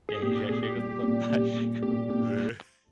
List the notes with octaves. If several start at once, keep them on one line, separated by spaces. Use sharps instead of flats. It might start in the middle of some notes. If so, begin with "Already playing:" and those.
G#4
A#2 G4
G4
A#2 G#4
G4
G3
A#2
A#2
A#2
A#2 G4
A#2 G4